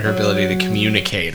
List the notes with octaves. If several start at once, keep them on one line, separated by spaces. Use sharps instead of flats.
F#3